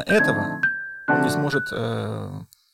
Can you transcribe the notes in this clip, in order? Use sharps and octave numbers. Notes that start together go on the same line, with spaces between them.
G6
D3 F3 A3 C4 D#4 G#6
G6
D3 F3 A3 D4 F#4 F#6
F#6